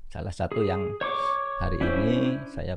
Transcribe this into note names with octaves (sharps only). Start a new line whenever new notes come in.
G#4
C#5 C#6 D6
C#4 D4 E4 C5 C#5